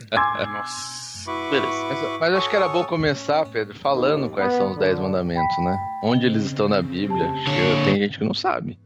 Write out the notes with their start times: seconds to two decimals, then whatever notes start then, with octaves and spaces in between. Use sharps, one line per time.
0.16 G#5 C6 D6 E6 G#6
1.27 E4 F#4 B4 B5 C#6 D6
2.34 F#4 A4 C#5 G#5 C#6 D#6
3.11 C#4
3.94 D#2
4.39 B3
4.77 D3
5.36 G5 B5 B6
6.11 C#3 C4 D#5 G7
7.09 G4 A5
7.47 D3 A#3 C#5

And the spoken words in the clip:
Nossa. beleza. Mas, mas acho que era bom começar, Pedro, falando quais são os dez mandamentos, né? Onde eles estão na Bíblia. Acho que eu- tem gente que não sabe.